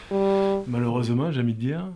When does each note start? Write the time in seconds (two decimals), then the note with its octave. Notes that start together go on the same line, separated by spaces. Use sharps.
0.11 G3